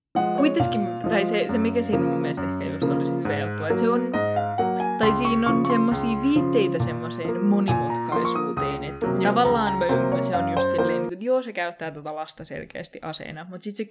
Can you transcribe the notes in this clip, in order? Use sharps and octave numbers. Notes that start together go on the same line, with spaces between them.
F3 G#3 F#5
C#5
A#2 F5
F3 G#3
F#2
C#3 F3 A#3
F#2
C#3 F3 A#3
G#2
F#3 A#3
G#2 D#5
F5
F#3 A#3 F#5
G#5
C#2 C6
C#6
C#3 F3 C#6
C#6
C6
C#2
C#3 F3
A#2
F3 A#3
A#2 G#5
A#5
F3 A#3 C6
C#6
D#6
C#2 D#6
C3 F#3 A#3
C#2 A#5
A#5
C3 F#3 A#3 C5
C#5
F#2 F5
C5
F3 A#3 C5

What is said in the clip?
kuitenkin, tai se, se mikä siinä mun mielestä ehkä just olisi hyvä juttu, että se on, tai siinä on semmoisia viitteitä semmoiseen monimutkaisuuteen, että joo. tavallaan mä, se on just silleen, että joo se käyttää tota lasta selkeästi aseena, mutta sitten se